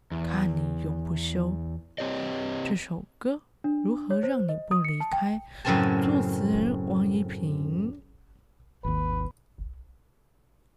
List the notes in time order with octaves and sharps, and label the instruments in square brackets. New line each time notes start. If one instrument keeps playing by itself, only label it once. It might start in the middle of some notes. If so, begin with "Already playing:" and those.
[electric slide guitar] E2
C4 G4 C#5 D#5
[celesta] D4
C#5
C5
D#5
D#6
C#7
A5
G5
[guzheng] F#2 A2 C#3 C4 G#5 A5
[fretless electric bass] G#1 D#2 [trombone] B4